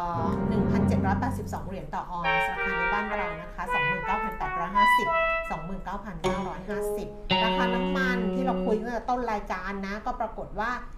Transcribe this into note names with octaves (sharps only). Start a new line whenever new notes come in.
F1 C#2 F#2 C3 G3 A#3
A4 C#5 G5 A#5
G4 A#4
G#3
B4
A4
F#4
B5
E5
F#3 C#6
G#3
F#3 A#5